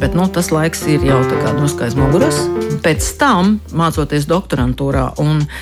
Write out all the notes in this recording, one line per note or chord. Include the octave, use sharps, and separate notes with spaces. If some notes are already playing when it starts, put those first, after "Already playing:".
Already playing: G3
F3
C3
D3
F3
D3
F3
D3
F3
A3